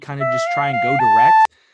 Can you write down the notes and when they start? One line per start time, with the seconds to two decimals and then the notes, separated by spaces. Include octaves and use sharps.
0.21 E5
0.47 F5
0.73 F5
1.00 A5